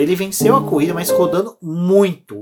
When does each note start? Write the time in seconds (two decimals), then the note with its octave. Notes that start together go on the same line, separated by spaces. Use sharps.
0.40 D3 G#3 D#4
1.09 C5